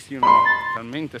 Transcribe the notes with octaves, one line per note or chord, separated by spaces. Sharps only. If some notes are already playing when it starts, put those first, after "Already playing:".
B5
C6
A6